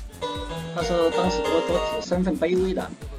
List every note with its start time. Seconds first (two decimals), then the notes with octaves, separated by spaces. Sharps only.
0.22 D4 B4
0.50 E3
0.80 A#4 F5 F#5
1.12 D4 G4 A#4 A5
1.44 C4 G#4 A#4 D5
1.73 F#4 D#5 A#5